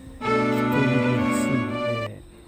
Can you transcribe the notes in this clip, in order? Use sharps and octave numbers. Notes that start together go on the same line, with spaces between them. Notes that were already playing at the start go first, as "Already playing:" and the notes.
B2 A3 D4 A4
B4
C#5
D5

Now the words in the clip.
きているらしいので